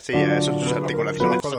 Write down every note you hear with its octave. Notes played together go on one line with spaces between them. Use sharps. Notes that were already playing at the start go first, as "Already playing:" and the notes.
D3 F#3 D4 F4 D5
B4
A#4
F#3 B3 F4 B4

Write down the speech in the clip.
silla, eso son sus articulaciones. son